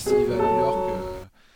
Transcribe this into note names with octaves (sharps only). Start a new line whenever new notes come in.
B2 G#4
F#3
A4
F#3
F#3
F#3